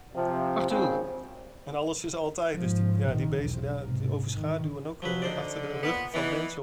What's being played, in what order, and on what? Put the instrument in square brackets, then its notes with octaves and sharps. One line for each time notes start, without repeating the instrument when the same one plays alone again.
[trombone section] C3 F3
G#1 C#3 C4 C5
[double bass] G#2 F3
A#1 D#3
B1 E2
G#2 C3
D#3
[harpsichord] F3 F#3 B4
[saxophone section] D3 [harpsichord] D#4 C5 D5
[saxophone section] A#2 B3
[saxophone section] E3 [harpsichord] B3 D#4 D5